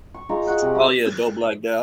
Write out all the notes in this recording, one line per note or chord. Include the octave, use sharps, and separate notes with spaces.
C#6
G#3 D#4 F4 A#5
F#4 F#5 C#6
C3 G#5
F#4 A#5 B5